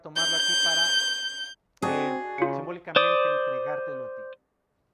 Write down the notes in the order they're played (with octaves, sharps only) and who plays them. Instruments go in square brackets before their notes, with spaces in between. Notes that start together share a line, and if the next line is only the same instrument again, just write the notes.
[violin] G6
[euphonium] C4 [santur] D4 F#4 D#5 [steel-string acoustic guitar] G#4
[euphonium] C#3 [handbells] F4 C#7
[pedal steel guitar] C5 D5 D#6